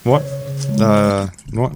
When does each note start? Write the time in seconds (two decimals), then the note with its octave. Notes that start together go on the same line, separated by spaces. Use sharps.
0.11 C#3 C#5
0.42 C#3
0.71 G#3